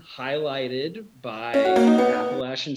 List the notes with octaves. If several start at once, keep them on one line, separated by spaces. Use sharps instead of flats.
C#4
F#4
A#3
D#4
B3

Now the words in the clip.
highlighted by Appalachian